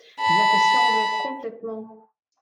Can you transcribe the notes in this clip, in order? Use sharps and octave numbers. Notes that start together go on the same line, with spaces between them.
A5 B5